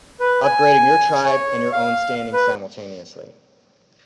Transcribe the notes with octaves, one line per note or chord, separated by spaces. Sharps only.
B4
G#5
C#5
F5
B4